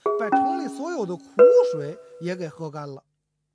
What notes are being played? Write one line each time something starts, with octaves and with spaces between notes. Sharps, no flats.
G#4
C#4
B4